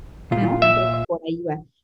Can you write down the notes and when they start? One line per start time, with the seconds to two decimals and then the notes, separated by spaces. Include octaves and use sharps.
0.32 A#2 F4
0.62 E5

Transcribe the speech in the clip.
¿no? Creo que por ahí va.